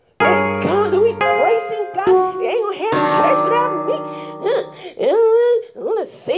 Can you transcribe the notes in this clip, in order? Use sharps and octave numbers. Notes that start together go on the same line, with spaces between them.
G2 G#4 A#4 C#5 F6
G#4 C5 F5
F#4
D#3 F#3 D4